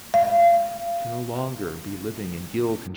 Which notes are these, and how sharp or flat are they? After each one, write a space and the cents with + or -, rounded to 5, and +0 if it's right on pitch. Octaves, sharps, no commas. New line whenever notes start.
F5 -25